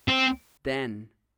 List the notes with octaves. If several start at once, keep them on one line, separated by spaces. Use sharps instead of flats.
C4